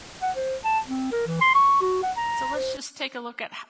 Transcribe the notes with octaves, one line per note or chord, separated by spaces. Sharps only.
F#5
C5
A5
C4
A#4
E3
C6
C#6
F#4
F#5
A#5
C5